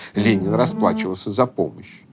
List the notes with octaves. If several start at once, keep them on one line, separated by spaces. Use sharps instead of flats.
G3
E3
A3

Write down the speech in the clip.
Ленин расплачивался за помощь.